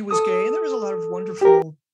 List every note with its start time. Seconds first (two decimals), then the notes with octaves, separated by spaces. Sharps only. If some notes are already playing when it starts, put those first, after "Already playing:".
0.11 A4 D#6
1.41 G4 A#4